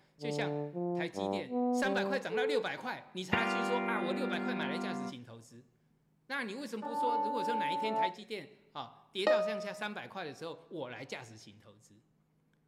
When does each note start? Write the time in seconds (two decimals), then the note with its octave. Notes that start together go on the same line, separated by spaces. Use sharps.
0.20 D3
0.74 F3
1.15 G2
1.49 B3
1.84 G3
2.31 A4
3.33 G3 B3 F4 G4 A#4
6.82 C#4 D4
7.07 A4 B5
7.84 A3
9.27 D#5